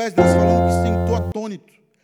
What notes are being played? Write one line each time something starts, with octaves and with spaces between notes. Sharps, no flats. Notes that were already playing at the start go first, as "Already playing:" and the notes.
F2 F4